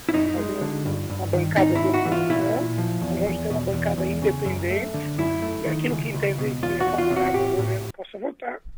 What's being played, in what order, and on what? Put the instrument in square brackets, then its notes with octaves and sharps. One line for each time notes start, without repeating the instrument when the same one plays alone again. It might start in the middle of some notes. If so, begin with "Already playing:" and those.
[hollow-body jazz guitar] E4
F#2 D#4
G#3
D3
G2
G2
D#3
G#2 D#4
E4
G#2
F#4
E3
F4
A#2 E4
A#2
F3
E2
E2
B2
E2
E2
C#3
F#2
A3
D3
F#2 E4
A3
D#3
C#2
C#2
B2
E2 F4
F#4
E2
F4
C3
F#4
A2 G4
A2